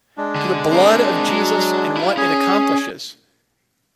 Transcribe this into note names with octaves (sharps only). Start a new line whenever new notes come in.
G#3 D4
D3
C4 A#4
F#3
E4 F4
C#4 G#4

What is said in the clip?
to the blood of Jesus and what it accomplishes.